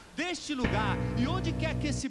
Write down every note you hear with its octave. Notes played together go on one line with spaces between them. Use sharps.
B1 G2 A#2